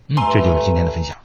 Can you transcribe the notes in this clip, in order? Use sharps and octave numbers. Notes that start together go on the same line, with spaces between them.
G2 A3 B4 G#5 A#5 C6 D#7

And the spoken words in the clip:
嗯，这就是今天的分享。